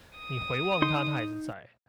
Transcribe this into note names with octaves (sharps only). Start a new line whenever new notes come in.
D#6
D#4 C6